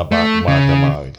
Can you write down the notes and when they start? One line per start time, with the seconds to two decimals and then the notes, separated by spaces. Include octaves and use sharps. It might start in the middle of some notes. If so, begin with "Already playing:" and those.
0.12 A3
0.48 C#3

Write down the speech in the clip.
ba- madem öyle.